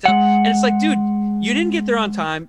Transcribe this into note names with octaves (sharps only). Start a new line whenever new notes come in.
G#3 F#5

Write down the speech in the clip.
tell. And it's like, dude, you didn't get there on time.